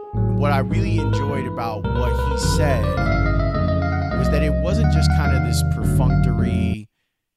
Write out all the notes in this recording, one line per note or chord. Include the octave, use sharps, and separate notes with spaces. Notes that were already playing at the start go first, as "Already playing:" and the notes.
Already playing: G#4
A1 A2 F#3
A1 G#2 E3 G#3
A#4
B4
G2 E3 A3
C2 A#2 G3 A#4
B4
A#4
B4
A#4
G1 F2 C#3 E3 B4
A#4
C5
D5
G#1 F#2 C#3 E3 A3 F5
E5
F5
D#5
E5
F2 C#3 E3 A3 D#5
D#5
F5
F#5
F5
C2 C3 F3 A3 D#5
D#5
D#2 D3 F#3 A3
F#5
F5
F#5
E2 C3 D#3 G3 F5
G#1 F#2 D3 F#3 A3
F5
F2 C#3 F#3 A3